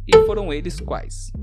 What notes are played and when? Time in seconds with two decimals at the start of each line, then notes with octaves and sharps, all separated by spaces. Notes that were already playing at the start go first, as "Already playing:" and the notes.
0.13 A4